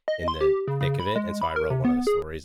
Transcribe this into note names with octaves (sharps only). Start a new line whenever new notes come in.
D#5
C6
G4
C#3
C#3
B5
G#3
B5
A#4
C3
B3
G#4